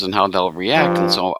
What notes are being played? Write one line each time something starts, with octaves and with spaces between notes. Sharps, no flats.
G2 F3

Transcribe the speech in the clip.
and how they'll react, and so